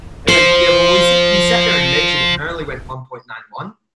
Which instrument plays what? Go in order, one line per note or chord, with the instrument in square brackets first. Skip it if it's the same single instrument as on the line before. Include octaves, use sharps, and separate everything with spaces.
[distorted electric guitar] F3 [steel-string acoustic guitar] C5